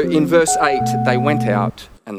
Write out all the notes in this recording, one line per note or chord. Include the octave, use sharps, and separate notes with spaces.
F3 C4
G#4 F#5
B2 A3